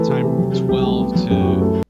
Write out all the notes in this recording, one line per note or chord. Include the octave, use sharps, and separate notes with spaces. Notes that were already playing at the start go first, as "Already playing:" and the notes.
Already playing: E3 A3 A4 B4
C3
C3
F#3
C3
C2 G4
A3 G4
B3
F#3
F#2 G4
E4 F#4
G4
A3 A4